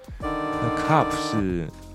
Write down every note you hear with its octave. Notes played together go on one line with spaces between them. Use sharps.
D3 D#3 D5